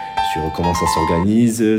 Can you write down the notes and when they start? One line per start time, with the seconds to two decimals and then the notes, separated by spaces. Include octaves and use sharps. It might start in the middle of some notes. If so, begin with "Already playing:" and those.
Already playing: G5 A5
0.17 G5 A5
0.63 G#5 A#5
0.75 A#5 C6
0.86 A5 B5
0.97 A#5 C6